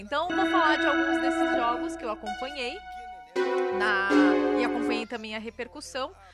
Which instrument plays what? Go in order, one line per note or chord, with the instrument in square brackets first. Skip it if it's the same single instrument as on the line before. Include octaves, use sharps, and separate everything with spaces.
[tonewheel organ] E4 F#5
[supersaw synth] F#5
C4 F#4 B4
D4 F#4 G#4 C5 F#5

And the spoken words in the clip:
Então vou falar de alguns desses jogos que eu acompanhei. Na... E acompanhei também a repercussão.